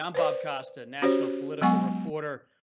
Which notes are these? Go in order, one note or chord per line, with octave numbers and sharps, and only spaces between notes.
B4 C5 D5
C#4 F#4 G4 C5 C#5
F#3 G#3 B3 F#5 G#5 C#6